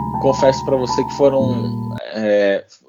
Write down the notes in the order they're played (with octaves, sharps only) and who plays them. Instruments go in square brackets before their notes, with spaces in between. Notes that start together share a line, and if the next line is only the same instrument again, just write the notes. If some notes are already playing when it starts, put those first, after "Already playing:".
Already playing: [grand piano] D2 C3 F3 G#3 G#5 A#5 B5
G5 A5
B5
G#5 A#5
A5 B5
A#2 G3 A#3